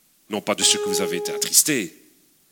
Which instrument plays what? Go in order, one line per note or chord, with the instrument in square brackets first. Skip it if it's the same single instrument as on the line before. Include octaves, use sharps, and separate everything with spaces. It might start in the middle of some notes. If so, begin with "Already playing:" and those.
[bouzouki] G#4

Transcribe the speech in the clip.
non pas de ce que vous avez été attristé,